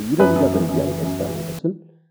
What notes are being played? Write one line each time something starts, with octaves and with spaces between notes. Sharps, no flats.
F#2 B4
F#2
E3
F#2
E3
F#2
E3
E3